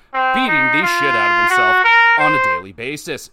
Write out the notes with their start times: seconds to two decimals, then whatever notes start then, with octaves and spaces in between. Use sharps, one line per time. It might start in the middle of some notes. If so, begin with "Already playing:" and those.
0.14 C4
0.48 D#4
0.82 F4
1.50 F#4
1.84 A#4
2.19 C5